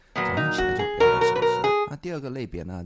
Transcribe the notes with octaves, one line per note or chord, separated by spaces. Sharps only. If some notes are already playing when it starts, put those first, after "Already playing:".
A#2 F#3 B3
D#4
F#4
G#4
B2 F#3 A#4
A#4
B4
A#4
G#4